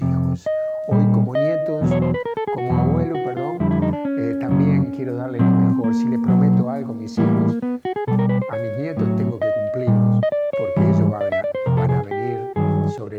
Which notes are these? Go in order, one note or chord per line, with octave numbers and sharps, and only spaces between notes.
F2 C3
D#5
A#2 G3
D#5
E2 B2 F#3
C#5
C5
B4
A#4
A4
G#4
F#4
E2 B2 F#3
F#4
F4
F2 D3 G3 E4
E4
D#4
D4
C#4
F#2 C#3 F#3
A#2 F#3 C4
A#3
B2 F#3
A2 E3 G3 A#3
B3
F#4
G#4
B2 G3 A4
A#4
B4
C5
C#5
A2 F#3
D#5
A#2 G3
D#5
D5
C#5
G#2 E3 G3
D5
E5
D5
C5
F2 C3 A#4
A4
G#4
G4
G2 D#3 F#3 G#4